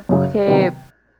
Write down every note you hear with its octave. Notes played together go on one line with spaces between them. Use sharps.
F#2 C#3 F#3
C3 D#3 F#3 B3 D#4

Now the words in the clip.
Porque